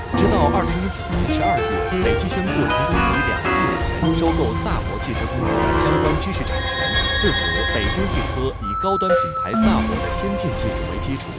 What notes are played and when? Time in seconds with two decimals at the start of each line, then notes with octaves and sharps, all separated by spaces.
0.12 E2 A#2
1.09 F2
1.28 D#4
1.42 F5
1.58 A4
1.92 F#3
2.05 A#4
2.31 C4
2.47 A2 D3
2.68 B4 D#5
2.92 F#2 A#3 B3 F#4
3.13 B3 C5
3.45 E2 C#4 F#4 G#4 E5
4.02 E3 C6 G7
5.38 D2 E3
6.49 G#6 A#6
8.63 E6
9.10 C5
9.54 A3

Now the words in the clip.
直到二零一九年十二月，北汽宣布成功以两亿美元收购萨博汽车公司的相关知识产权。自此，北京汽车以高端品牌萨博的先进技术为基础，